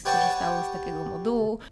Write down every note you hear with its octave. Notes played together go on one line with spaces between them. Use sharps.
G4 B4 C#5 F#5 G5 A5